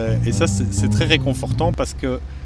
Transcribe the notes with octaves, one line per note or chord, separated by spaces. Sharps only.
A#1
G2
G#2
C3
A1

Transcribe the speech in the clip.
ça, c'est très réconfortant parce que